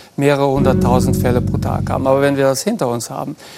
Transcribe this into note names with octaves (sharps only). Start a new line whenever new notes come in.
F#1 G#2 F#3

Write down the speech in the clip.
mehrere hunderttausend Fälle pro Tag haben. Aber wenn wir das hinter uns haben,